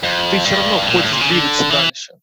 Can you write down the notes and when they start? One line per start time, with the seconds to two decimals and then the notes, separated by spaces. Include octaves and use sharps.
0.03 F2
0.45 G2
0.82 A2
0.87 A#2
0.96 G2
1.04 A2
1.13 A#2
1.21 C#3
1.29 D3
1.70 E3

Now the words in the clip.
ты все равно хочешь двигаться дальше.